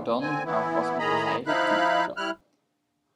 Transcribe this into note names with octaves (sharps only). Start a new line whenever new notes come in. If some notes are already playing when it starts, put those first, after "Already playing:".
D3 C4 G#5
E3 B3 E4
A2 D#3 G#4 D#5 A#5 B5
F3 D#4 E4 F5 B5 F#6
G3 E4 F6 F#6